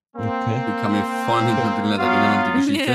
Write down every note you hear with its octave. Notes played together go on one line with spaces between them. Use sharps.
A#3 C4
F#3 B3 F4 F#4 F5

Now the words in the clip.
Okay. Ich kann mich vorne und hinten natürlich nicht erinnern an die Geschichte.